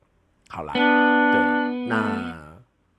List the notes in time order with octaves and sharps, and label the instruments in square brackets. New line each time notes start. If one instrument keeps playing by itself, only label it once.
[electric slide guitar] B3 [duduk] D4
[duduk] A3